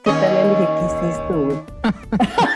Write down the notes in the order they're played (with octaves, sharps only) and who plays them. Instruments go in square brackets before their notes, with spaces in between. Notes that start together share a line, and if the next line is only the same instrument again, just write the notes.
[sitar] D#2 C#4 D#5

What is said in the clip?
que también dije, ¿qué es esto, güey?